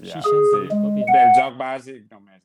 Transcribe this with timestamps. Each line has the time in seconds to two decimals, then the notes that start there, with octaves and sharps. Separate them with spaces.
0.25 G#4
0.71 G#3
1.08 F#5